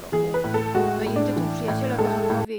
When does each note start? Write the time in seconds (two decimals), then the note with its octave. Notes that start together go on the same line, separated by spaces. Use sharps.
0.12 E3 G#4
0.34 B4
0.44 A2
0.54 A4
0.75 G#3 F#4
1.06 A2
1.16 D4
1.36 E3
1.68 A2
1.99 G#3 A4
2.30 A2